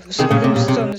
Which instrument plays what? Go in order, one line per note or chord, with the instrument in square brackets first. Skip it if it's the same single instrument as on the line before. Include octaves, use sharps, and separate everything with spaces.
[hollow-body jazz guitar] C3 D#3 [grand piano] G#4
[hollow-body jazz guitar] A#2 C#3
[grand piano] C#4
[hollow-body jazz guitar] C3
[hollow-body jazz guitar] A#2 [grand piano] G3
[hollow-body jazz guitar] C3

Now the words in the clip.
в инвестиционной